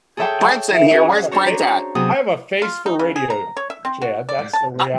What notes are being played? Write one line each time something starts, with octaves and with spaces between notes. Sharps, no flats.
G#4 A4 C#5 E5 G5 A5
C#4 F#4 G#4
D4 C5 C#5 A#5
C3 F#3 B3 G#4 C5 D#6
F4
D#4
C#3
G#4
A#5
C#5
E5
C4
F#4
D5
A5